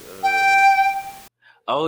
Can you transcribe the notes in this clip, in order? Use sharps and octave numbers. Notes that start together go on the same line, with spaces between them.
G5